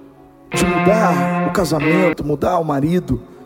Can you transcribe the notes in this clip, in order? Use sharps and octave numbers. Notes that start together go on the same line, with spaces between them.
F3
D#3